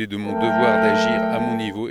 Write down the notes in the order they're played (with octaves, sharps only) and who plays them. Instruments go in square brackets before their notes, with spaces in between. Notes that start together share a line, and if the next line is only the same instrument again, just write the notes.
[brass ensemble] F#3 A3 A4 A#4 G5